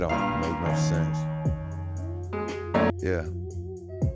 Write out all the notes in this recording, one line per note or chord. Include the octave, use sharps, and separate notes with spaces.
G2 A#2 F5
D#2 C#4
G#3
F#2 A#2 A3 C#5 D5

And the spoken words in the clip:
don't make no sense. Yeah.